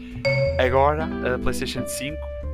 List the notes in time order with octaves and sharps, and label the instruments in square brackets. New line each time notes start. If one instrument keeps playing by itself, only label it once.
[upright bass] C3 A#3 [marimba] C#5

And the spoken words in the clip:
Agora a PlayStation 5